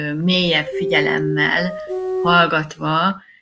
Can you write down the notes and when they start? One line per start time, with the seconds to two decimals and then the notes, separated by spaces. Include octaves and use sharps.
0.53 C5
0.72 G4
1.55 D#5
1.88 F#4